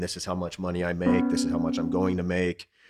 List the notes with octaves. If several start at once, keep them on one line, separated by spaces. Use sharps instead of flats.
B3 C#4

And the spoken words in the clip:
This is how much money I make. This is how much I'm going to make,